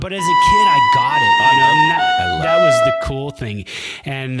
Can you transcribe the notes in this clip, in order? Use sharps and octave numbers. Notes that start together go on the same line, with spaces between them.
B5
A#5
F#5
E5